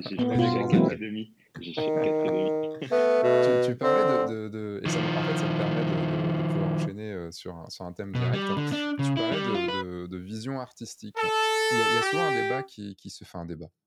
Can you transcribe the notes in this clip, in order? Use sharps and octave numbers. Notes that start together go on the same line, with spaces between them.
B3
B2 F4
E3 F#3 G#3 A#3 C4 E4
D#3
A3 B3
B2
D3 C4
D#3 F3
B2
G3
D3
D4
C#3
E4
G3
F4
B4
A4
G4